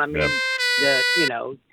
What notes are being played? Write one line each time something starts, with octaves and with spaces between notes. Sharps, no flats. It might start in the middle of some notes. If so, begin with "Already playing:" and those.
C5
B4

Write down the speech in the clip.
I mean, the you know,